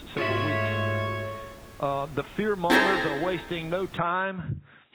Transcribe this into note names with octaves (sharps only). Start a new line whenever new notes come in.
G#2 A3 F4 F#4 C#5 E5
C4 E4 G#4 A4 C5 A#5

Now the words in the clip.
several weeks. Uh, the fear mongers are wasting no time